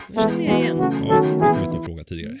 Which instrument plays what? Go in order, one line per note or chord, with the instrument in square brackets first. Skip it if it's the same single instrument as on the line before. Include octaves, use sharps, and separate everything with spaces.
[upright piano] E3 G#3 B3 [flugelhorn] A3
[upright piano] E3 B3 F#4 [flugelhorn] G#3
[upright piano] C#3 F#3 A3 [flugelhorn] F#4
[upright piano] D#3 F#3 A3 C#4 F#4 [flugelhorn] A4
[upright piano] E3 B3 E4 [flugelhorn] G#4
[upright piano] E4